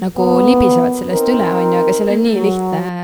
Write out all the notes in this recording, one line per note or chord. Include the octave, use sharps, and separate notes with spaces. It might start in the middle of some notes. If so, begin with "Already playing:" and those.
B1 A#3 B3
C4 D#4 A#4
F#3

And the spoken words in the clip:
nagu libisevad sellest üle, on ju, aga seal on mm -hmm. nii lihtne